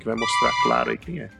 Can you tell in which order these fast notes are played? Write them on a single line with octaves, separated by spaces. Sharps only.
D6 B5 C7